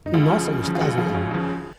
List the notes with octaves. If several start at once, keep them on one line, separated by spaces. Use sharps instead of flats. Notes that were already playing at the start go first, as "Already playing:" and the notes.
D#4
C#2 F4
C#3 F3
C#2
C#3 F3
F4
C#2 F#4
C#3 F3 F4
C#2 C#4
C#3 F3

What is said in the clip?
Nossa, neste caso, não é? Uhum.